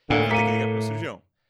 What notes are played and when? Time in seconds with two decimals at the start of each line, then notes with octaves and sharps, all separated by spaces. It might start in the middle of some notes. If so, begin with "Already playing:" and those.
0.10 D2 A2 D3 A#3
0.31 A3 A#3 B6 C#7 D#7